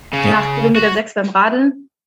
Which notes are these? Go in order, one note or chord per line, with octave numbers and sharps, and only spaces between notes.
C#3
F#4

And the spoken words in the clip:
ja. nach Kilometer sechs beim Radeln.